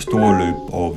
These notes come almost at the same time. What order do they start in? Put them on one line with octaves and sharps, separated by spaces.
F#4 G4 C5 D4 C#4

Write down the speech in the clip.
store løb, og